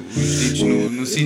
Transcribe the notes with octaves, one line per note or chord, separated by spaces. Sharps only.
F2 D3 F3
D#3 G#3 B3 D#4 G#4